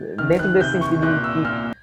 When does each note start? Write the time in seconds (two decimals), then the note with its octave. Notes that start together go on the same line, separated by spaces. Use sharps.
0.18 D#3 F6
0.39 F#6
0.61 C3 G6
0.81 C#6
1.02 A#2 F#6
1.24 E6
1.45 A#2 F6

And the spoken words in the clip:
dentro desse sentido que